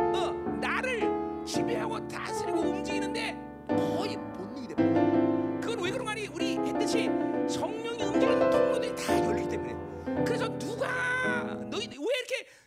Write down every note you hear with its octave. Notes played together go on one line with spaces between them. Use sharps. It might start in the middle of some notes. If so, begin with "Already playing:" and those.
Already playing: E1 D2 D3 F4 G#4 A4
D2 D3
E4 G#4
D2 C3 E3 D4 F4
A4
G#4
F4
E4
D2 D3 B3 D4
B3 D4
A1 G#2 E3 B3 D4
G#1 G#2 E3 C4 E4
D4 F4
C4 E4
C2 C3 E3
C4 E4
E4 G#4
D4 F4
B1 B2 C4 E4
D4 F4
D4 F4
B3 D4
C2 B2 B3 D4
C4 E4
C5
B4 D5
C5 E5
B4 D5
F1 E2 D3 D4 F4
C4
E1 E2 C3 E3 B3 D4
A1 A2 E3 G#3 B3